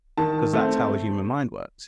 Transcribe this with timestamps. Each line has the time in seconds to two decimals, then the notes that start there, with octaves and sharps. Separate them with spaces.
0.18 D#3 A5
0.53 A3 C4